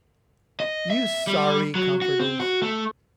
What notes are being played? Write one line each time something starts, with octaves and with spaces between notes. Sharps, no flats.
D#5
E5
G3
F#3
F#4
C4
F#4
A3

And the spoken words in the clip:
You sorry comforters.